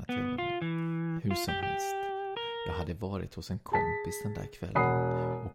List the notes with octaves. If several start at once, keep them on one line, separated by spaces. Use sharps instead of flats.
B3
F4
E3
F4
G4
G4
A#4
G#4 A5 B6
E1 F#5 B5 D#6 C7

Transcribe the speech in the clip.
att göra. Hur som helst. Jag hade varit hos en kompis den där kvällen och